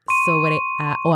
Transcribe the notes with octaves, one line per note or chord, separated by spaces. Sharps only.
C6 C#6 D#7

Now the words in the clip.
sobre o